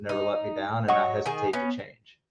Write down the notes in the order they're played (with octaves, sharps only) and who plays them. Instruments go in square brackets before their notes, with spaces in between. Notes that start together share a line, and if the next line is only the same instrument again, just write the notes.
[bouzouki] D#4
[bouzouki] F#3 [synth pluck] D#5 F#5 C#6
[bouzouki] D#3 G#4
B3 C#4